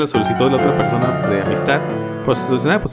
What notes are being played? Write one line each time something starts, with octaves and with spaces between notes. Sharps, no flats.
F#2 G5
G5
F#5
D3 F3 A3 F5
F5
F#2 D#5
D5
D3 F3 A3 C#5
B4
A2 B4
F#3 B3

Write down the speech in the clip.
la solicitud de la otra persona de amistad, pues dicen, ah, pues